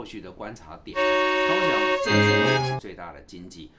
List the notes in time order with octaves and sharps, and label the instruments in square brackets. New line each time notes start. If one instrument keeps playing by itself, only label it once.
[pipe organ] D#4 F#4 [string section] C#5
[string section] G#2 C#4 C7 [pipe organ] D#4 G#4 C5
[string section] C3 G#5